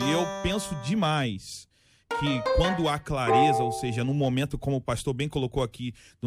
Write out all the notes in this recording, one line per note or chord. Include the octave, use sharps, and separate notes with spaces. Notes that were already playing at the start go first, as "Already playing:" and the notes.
G3
A#4
D#5
C5
F#3
F#4 A4 E5 G5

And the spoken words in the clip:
E eu penso demais que quando há clareza, ou seja, no momento, como o pastor bem colocou aqui, de